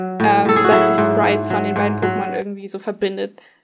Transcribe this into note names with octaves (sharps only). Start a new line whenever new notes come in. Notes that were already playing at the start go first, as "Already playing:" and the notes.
Already playing: F#3
A2
A2 A4
G#4
F#4
F#3 E4
G#2
G#2
F#3
G#2
F#3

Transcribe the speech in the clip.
ähm, dass die Sprites von den beiden Pokémon irgendwie so verbindet.